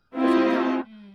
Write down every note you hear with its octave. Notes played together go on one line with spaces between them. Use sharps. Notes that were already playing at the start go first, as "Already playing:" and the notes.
C4 E4 F4 G4 D#5